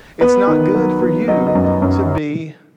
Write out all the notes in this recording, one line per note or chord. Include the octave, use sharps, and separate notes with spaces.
B3 B4
D#3
F#3
B3
F#3 D#5
D#5
F#2
D#5
F#2